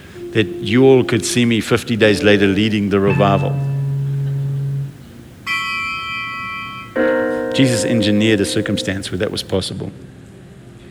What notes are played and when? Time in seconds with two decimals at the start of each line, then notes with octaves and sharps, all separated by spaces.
0.15 F4
1.99 D3
3.07 C#3 A5
5.47 C#6 E6 B6 C7 D7 G7
6.96 B3 D#4 A#4 C5 A#6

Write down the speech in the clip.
that you all could see me 50 days later leading the revival? Jesus engineered a circumstance where that was possible.